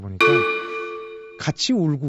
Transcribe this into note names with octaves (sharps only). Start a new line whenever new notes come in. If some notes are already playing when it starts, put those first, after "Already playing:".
F4 A4 D6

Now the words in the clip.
보니까 같이 울고